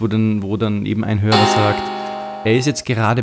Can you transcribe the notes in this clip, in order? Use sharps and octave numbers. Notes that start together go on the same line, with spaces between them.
C3 G#3 D#4 F4 F#4